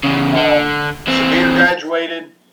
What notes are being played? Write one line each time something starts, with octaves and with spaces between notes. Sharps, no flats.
E2 C#3
D3
E3 C4